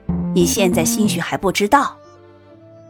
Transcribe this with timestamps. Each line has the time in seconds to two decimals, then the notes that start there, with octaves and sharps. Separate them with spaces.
0.09 D#2 F3
0.40 D#2 C4
0.57 A#3
0.72 F2 C3 A#3
1.05 C3 F3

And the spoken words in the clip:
你现在兴许还不知道。